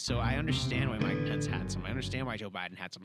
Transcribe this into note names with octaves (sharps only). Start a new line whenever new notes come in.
B1 G2 A#2
E1 C3 C4
F#1 C2 A2
A1 D3 F#3 B3
G1 F#2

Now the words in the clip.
So I understand why Mike Pence had some. I understand why Joe Biden had some.